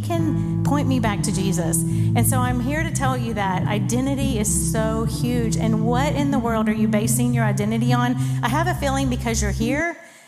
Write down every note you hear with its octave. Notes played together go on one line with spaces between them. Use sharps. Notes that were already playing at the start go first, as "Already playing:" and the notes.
Already playing: G#2
D3
A1 E3
A1
G#2
B1 E3
D3
B1 E3
B1
A2
B1
B1
C2
B2
B2
F3
E3
B2 D3
C2
C2 A3
G#3
F3
C2 E3
C2 D3
B2 D3
E3
D3
C2 E3
B2
C2
D2 B3
A3
D2 G#3
A3
C3
C3 B3
C3
C3
C3 C4
C3
C2
C2
C2
C2
D4